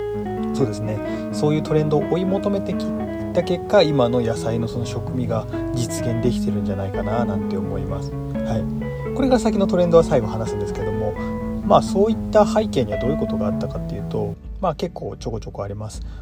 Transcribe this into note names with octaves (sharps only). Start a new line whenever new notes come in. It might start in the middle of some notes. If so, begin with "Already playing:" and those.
Already playing: G#4
G#2
F#4
A3
G#2 D#4
F#3
D#4
A3 E4
D#4
G#2 D#4
F#3
D#4
G#2
F#3 E4
G#2 C#4
D#4
G#2
A3 D#4
G#2 F#4
E4
G#2
E4
F#2 F#4
F#2
G#4
F#2
F#2
E3
F#2
B2
E2
B2
B2 E4
E2
E4
E2 D#4
E4
G#3
B3
B3
A2 A4
B4
A4
G#3
B3
C#3
C#3
C#3
A3 C#5
C#3
C#3 B4
B4
A2 A4
A3
A2
A2
F#3
F#3
F#3 G#4
F#3
G#4
A4
B3
A2 B4
A2
A2
A3
G#2
A3
G#2
G#2
E5
A3
A3
C#3
E2
E2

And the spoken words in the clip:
そうですねそういうトレンドを追い求めてきた結果今の野菜のその食味が実現できてるんじゃないかななんて思います。はい、これが先のトレンドは最後話すんですけどもまあそういった背景にはどういうことがあったかっていうとまあ結構ちょこちょこあります。